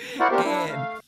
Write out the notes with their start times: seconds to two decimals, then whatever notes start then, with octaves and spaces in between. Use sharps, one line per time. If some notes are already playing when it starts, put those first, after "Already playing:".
0.20 E4 F#4 A#4 C5 D5 F#5
0.31 A#3 B3 D4 G4 A#4 C5
0.45 A#3 D4 E4
0.69 A3 F5